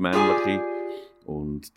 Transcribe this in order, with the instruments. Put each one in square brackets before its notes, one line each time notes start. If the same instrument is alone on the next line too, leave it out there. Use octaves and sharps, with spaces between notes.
[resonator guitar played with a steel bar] F4 G4 G#4 D5 G#5